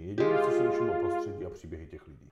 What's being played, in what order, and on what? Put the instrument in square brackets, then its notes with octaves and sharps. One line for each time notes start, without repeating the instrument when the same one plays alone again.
[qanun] G#3 G4 [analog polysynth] F4